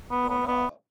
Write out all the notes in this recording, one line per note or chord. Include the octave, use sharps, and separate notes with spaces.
B3
B3
B3